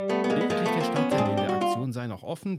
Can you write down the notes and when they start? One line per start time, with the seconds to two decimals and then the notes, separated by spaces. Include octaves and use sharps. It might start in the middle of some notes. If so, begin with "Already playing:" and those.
Already playing: G3
0.09 A3 B3
0.24 B3
0.30 G#3 A#3
0.41 B3
0.50 F3 G#3 A#3
0.66 A3 B3
0.80 A#3 C4
0.96 B3 C#4
1.11 G3 C4 D4
1.18 G#3
1.25 G3
1.37 G4
1.49 F#4
1.61 F4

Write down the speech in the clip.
Lediglich der Starttermin der Aktion sei noch offen.